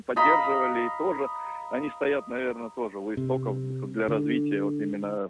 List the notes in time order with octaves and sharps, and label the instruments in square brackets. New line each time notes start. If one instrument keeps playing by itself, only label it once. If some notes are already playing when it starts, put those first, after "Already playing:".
[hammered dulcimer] D#5 F5 A#5 B5
[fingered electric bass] C3
D3